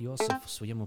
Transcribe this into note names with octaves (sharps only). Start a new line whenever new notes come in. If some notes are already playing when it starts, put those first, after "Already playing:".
A3
C4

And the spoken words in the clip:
Йосиф в своєму